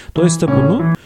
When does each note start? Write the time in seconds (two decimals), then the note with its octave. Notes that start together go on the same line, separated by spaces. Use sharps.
0.15 E3
0.47 A2 C#4
0.79 E3